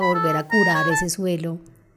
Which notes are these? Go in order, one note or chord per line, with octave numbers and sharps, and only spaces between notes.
B5
A4
A#5
C#5
A5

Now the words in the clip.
volver a curar ese suelo